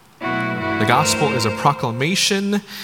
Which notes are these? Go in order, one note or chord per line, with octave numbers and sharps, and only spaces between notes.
B2 F#3 A3 E4 F#4
G2 E3 A3 E4 F#4
G2 E3 A3 A#4 C5